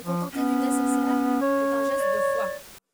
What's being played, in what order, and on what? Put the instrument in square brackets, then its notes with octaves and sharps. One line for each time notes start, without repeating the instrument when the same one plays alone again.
[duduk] F3
[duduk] B3 [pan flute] C#4
[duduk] C#5
[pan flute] D5